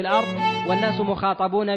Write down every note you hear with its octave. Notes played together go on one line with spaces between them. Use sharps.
A2 F#3 C#5
A4
B2 F#3 A4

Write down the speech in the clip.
الأرض والناس مخاطبون